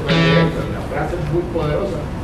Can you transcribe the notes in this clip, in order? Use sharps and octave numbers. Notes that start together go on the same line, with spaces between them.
E3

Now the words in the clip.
que el de esto. La frase es muy poderosa.